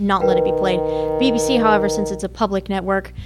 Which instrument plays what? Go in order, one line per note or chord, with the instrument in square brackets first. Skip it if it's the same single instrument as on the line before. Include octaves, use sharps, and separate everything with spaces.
[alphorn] D#3 [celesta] A#4 B4 G5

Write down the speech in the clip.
not let it be played. BBC, however, since it's a public network,